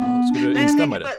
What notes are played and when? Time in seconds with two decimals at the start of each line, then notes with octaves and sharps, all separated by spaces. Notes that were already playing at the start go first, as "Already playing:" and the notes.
Already playing: B3
0.30 D4
0.57 D4